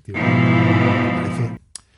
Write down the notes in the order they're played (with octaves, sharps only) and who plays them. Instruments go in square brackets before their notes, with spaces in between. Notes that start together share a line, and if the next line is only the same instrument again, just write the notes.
[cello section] G#2 B2 E3 F3